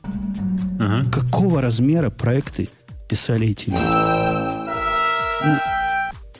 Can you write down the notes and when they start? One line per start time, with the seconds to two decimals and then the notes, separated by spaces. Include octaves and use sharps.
0.04 G3 A3
0.37 F3 F#3
1.01 B2
3.72 A1 G5 E6
4.67 A#4 E5
5.41 G5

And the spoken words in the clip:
Ага. Какого размера проекты писали эти люди? Ну,